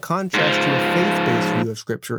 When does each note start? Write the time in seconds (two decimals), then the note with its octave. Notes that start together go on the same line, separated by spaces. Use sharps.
0.34 G#2 F3